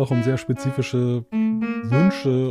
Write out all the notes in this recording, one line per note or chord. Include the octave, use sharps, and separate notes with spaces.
E4
C#4
A3
A#3
C#4